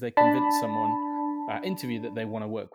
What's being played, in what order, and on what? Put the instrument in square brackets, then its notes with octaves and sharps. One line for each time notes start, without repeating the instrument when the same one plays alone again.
[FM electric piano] D4 A5 B5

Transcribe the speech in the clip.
they convince someone at interview that they want to work